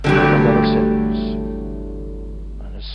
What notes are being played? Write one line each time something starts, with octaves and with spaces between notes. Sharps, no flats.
E2 D3 F#3 G3 A3 G4